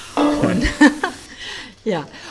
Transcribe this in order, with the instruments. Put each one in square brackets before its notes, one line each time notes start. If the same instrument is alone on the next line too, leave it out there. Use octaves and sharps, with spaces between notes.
[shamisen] D4 E4 D5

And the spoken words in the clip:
Und ja,